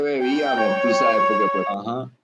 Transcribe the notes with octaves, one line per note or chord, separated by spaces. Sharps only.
G5
C#5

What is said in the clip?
bebíamos, tú sabes, porque pues Ajá.